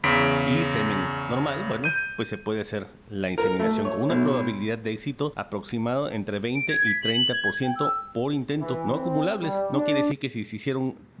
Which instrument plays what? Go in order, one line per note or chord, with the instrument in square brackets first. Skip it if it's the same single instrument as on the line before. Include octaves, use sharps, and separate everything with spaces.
[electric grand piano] E2 C#3 B6 D7
G6 D#7
[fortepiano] A#4
A3
C#5
B1
[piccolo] D7
G#6
B6
F#7
G#6
G#6
G5
E6
[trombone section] E3
C4
G3
D4